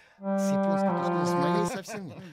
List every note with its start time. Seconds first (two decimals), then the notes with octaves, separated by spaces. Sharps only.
0.21 G3
0.91 F3
1.25 F3